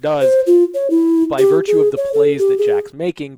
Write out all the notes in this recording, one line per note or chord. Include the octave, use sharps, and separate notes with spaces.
C5
F4
C#5
E4
G4
G#4
C#5
A4
G4
G#4